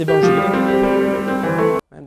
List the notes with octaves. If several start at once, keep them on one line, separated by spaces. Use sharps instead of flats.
G4
F3
G3
C4
G4
G3
G3
C4
C4
E3
A3